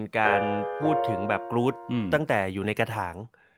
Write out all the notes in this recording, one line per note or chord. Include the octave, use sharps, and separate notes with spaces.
G#4 B4 D5 F5 F#6 G6
F4 A#4 C#5 F5